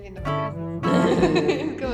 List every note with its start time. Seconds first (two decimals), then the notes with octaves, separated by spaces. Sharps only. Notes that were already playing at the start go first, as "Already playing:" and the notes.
0.25 D3 C#4 E4 A4
0.55 E3
0.83 F3 C#4 E4 A4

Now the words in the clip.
viendo matrices. Como